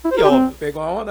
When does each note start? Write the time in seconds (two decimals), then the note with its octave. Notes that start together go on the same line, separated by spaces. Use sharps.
0.05 E4
0.11 C5
0.18 A#4
0.24 G4
0.30 C4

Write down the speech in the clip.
E óbvio, Pegou a onda?